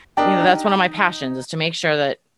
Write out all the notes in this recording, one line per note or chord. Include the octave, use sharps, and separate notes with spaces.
D4 G4 A#4 D#5
D#4
D#4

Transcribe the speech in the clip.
You know, that's one of my passions is to make sure that